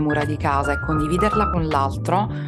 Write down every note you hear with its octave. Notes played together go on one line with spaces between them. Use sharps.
G#6
F6
D#6
D#6
E6